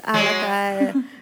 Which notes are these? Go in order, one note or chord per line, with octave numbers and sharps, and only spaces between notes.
F#3 G#3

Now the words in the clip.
Er det at det er